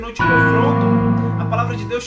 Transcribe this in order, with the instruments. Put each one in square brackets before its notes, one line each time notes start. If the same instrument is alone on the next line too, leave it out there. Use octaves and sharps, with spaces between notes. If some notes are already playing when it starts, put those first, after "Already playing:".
[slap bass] A2 E3 [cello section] F#3 A#3 C4 [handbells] B5 C#6 F#6